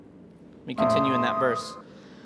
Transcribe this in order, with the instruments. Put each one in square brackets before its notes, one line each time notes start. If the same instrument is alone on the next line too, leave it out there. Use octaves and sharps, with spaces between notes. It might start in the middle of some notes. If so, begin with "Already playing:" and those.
[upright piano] A#1 F2 A2 [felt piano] E5 [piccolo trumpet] C6 [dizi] D#6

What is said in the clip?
Let me continue in that verse.